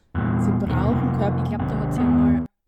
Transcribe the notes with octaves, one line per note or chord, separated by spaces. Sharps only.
E2 A#2
D#1 D#2 B2 D#3
F2 C3 A#3
G#1 C3
D#2 B3